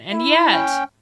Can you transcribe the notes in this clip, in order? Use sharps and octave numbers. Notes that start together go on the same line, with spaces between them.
E4
C#4 G5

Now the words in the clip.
And yet,